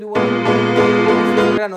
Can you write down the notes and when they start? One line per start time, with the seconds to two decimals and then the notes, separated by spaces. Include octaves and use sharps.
0.15 A#2 G#3 B3
0.45 A#2 G#3 B3
0.76 A#2 G#3 B3
1.06 A#2 G#3 B3
1.37 G#3 B3 F4